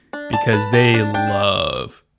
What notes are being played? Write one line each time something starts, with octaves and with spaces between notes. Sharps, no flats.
D4
D5 A5
B4
G4
D4
D4 G5